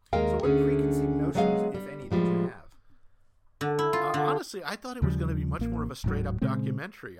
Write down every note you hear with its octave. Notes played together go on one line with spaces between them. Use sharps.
D#2 G#3 A#3 A#4 F5 G5
D2 D3 C#4 G#4
F#3 G#3 B3 G#4 F5
G3
A2 F3 G3 G#3
D3
E4
F4
D3
D#2 C#3 F3 G3
A1 A#3
D1 G#2 F#3
A#2 C#3 G#3 C4